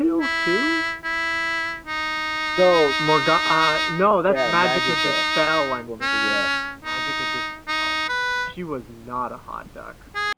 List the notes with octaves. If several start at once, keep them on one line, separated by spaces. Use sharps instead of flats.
E4
E4
D#4
D#4
C#4
D#4
D#4
B4
G#4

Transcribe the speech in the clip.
DuckTales too? No, Morgana, uh, no, that's Yeah, Magica, Magica. De Spell, I'm thinking. yeah. Magica De Spell. She was not a hot duck.